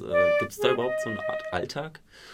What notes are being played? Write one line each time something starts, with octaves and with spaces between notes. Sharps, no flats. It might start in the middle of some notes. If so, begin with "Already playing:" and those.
D5
G#4
D#5